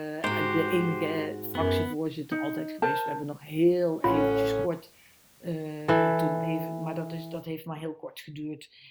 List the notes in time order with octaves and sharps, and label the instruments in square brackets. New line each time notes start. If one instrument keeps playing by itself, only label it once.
[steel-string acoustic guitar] G#2 F#4 [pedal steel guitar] G4 C5
[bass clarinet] F#2 [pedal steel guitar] B3
[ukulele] D#4
A#4 C5 A5
[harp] A1 F#5 [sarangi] C#4 [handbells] F4 B5
[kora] E3 A4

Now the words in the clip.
de enige fractievoorzitter altijd geweest. We hebben nog heel eventjes kort, eh, toen even, maar dat, is, dat heeft maar heel kort geduurd.